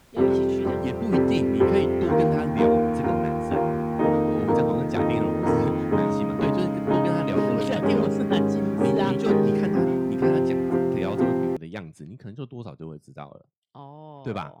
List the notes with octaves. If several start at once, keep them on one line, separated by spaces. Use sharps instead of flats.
F2 C3 G3 C4 G4
F2 C3 G3 C4 G4
F2 C3 G3 C4 G4
F2 C3 G3 C4 G4
D#2 D#3 A#3 F4
D#2 D#3 A#3 F4
D#2 D#3 A#3 F4
D#2 D#3 A#3 F4
F2 D#3 A#3 D#4
F2 D#3 A#3 D#4
F2 D#3 A#3 D#4
F2 D#3 A#3 D#4
C#3 G#3 D#4
C#3 G#3 D#4
C#3 G#3 D#4
C#3 G#3 D#4
G#2 D#3 G#3 C#4 G4
G#2 D#3 G#3 C#4 G4
G#2 D#3 G#3 C#4 G4
G#2 D#3 G#3 C#4 G4
C3 F3 C4 G4
C3 F3 C4 G4
C3 F3 C4 G4
C3 F3 C4 G4